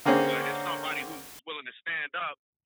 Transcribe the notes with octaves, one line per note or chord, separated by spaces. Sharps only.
D3 A#3 C4 C#4 G#4